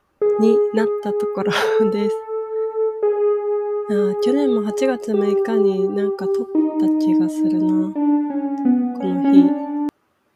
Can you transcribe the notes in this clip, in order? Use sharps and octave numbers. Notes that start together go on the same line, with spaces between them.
G#4
A4
G#4
G4
D#4
D4
C#4
B3
C#4
C#4
D4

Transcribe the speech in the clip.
になったところです。ああ去年も8月6日になんか撮った気がするな。この日。